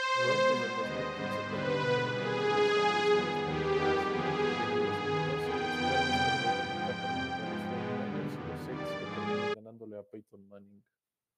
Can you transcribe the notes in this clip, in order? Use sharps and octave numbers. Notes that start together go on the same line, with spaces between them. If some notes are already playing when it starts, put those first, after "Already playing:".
Already playing: C5
B2 G#3 B3
B2 G3 B3
D#2 D3 G#3 B3 D#5
G#2 G3 B3 C5
D#2 D3 G3 B4
B2 B3
C3 D#3 G3 G#4
F2 D3 F3 G#3
G#2 F3 B3
F2 D#3 G3 B3
D#2 D#3 B3 G4
F2 D#3 G3 B3
D#2 D3 F3 B3 G#4
G#2 F3 B3
G2 D#3 B3 G#4
D#2 D#3 B3
F2 D#3 B3 G5
F2 D3 F3 B3
F2 C3 G3 B3
G2 F3 B3
G#2 F3 G#3 G5
F2 C3 G3
G#2 F3 G#3 B3
B2 G#3 B3
D#2 D3 G3
F2 D#3 B3
G2 D#3 G3 D5
G#2 F3 G#3 G#4